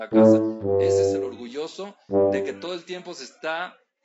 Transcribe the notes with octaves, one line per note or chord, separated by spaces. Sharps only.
A2
G2
G2